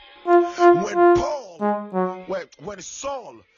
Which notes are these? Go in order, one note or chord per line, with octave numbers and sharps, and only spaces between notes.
F4
F4
F4
G#3
F#3